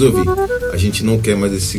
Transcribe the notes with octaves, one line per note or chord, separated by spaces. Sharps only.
F#4
F#4
G4
B4
B4
B4